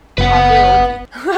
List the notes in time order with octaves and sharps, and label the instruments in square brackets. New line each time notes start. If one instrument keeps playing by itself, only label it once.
[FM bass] F#1 [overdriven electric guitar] B4 F#5